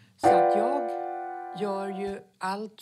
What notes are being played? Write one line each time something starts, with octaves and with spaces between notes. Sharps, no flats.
F4 B4 D5 F#5 G5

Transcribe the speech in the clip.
Så att jag gör ju allt